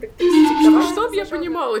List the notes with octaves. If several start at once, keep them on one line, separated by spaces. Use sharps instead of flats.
F4
D#4
D4
D#4